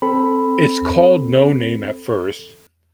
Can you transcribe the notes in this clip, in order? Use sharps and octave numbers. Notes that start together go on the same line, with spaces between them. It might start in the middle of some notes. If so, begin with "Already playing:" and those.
C4 A4 B5